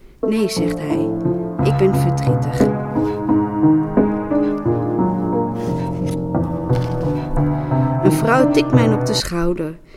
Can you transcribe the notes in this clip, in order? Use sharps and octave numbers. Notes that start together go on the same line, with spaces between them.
A3
A#1
A2
F3
C#2
C#2
B2
G#3
G#2
G#2
D#3
G#3
D4
A#2
F#3
A#3
F1
F1
E2
B2
D2
D2
C3
D#3
D4
B2